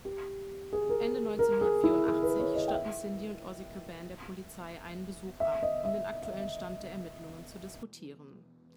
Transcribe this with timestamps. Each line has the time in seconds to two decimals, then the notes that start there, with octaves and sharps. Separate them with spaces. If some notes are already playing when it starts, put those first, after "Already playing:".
0.05 G4
0.73 G#4
0.89 A#4
1.39 A#4
1.61 G#4
1.84 E4
2.06 G#4
2.23 B4
2.39 C#5
2.55 D#5
2.68 G5
2.72 E5
5.40 E5
5.63 D#5
5.85 E5
6.23 E5
6.40 E5